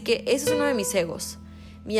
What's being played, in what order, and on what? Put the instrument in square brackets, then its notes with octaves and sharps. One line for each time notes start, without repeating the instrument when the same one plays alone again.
[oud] B4